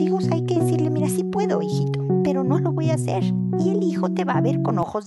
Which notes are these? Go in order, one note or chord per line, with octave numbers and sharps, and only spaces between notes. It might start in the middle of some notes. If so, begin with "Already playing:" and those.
Already playing: F#3 F#4
B2
E4
B2 F#4
F#3
F#3 G#4
F#4
G#4
C#3
F#3 F#4
C#3
B2
F#3
F#4
F#3 E4
F#3
C#3 E4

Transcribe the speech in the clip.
hijos hay que decirle, mira, sí puedo, hijito, pero no lo voy a hacer. Y el hijo te va a ver con ojos